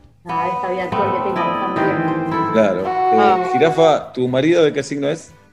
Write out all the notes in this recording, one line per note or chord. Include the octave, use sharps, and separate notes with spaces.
B3
A3 B3 C4
E4 D5 D#5
D#3 E3 G4 C5
C5
E4 A4
F#4